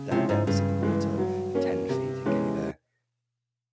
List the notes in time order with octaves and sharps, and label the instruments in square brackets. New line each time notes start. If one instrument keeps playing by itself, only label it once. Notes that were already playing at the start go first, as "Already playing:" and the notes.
Already playing: [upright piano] C#3
[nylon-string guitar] C3 [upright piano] F3 G#3 C#4 E4
[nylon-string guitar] G#2
[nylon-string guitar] G2 [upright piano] C#3
[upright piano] E3 G#3
F#3
A#3 C#4
C3
E3 G#3 C#4